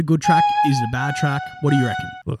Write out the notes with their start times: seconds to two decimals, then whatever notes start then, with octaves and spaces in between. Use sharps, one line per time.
0.24 G#5
0.96 F#5
1.68 F#5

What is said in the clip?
a good track? Is it a bad track? What do you reckon? Look,